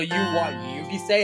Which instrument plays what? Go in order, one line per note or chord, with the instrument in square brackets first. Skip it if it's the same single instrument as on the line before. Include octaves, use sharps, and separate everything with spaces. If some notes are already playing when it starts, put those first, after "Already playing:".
[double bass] G#2 [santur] F3 [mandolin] C5 A5 [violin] F#6 A#6
[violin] G4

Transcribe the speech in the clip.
you want you can say